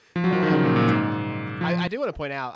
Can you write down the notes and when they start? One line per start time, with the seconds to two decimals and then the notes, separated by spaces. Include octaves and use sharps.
0.16 F3
0.24 F#3
0.33 F3
0.43 D#3
0.51 C#3
0.64 A#2
0.76 A#2
0.88 G#2
1.61 F3